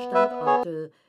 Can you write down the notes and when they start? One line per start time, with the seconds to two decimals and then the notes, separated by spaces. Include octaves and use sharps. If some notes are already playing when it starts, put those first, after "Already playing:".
Already playing: B3
0.14 B4 E5
0.30 B3
0.46 G#4 C#5